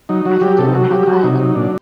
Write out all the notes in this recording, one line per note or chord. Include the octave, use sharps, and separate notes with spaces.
F#3 D#4
F#3 F#4
F#3 G4
C3 A4
D#4
F#3 F#4
F#3 G4
F#3 F#4
C3 D#4
F#3 D#4
A#2 D4